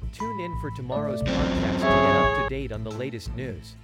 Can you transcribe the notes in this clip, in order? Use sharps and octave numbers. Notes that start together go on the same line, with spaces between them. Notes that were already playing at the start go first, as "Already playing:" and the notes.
B5
A3 D5
F#2 C4
G#4 C#5 E5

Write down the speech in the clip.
Tune in for tomorrow's podcast to get up to date on the latest news.